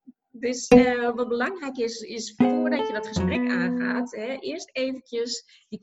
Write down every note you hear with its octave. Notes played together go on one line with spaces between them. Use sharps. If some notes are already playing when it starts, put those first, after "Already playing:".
B3
B3 G#4 C5 F#5
A4
F2 E3 F#3
B3